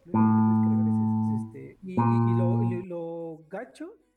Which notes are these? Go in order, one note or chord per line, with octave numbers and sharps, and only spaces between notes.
A2
A#2